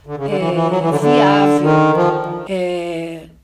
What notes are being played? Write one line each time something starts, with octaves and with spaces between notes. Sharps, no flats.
D3
C#3
D3
E3
E3
F#3
E3
D3
D3
D#3
F3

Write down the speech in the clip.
é, viável é,